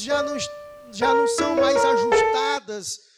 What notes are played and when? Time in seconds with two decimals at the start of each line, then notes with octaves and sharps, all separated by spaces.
0.11 D5
1.02 A#4
1.38 E4
1.57 C#5
1.75 A#4
2.12 A4